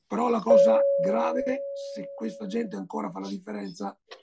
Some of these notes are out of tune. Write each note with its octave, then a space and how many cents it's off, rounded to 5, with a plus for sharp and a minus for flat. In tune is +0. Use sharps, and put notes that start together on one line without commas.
C#5 +10